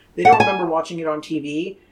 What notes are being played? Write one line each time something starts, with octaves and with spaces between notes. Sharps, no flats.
F#5
A5
G#5